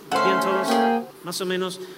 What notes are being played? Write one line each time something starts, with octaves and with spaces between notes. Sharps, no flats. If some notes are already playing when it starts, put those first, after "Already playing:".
A3 C#4 A4 C5 F5 F#5
A#3 G#4 G5